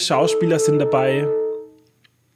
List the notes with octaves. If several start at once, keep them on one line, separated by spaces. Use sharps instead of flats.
D#4 A4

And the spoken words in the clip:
Schauspieler sind dabei.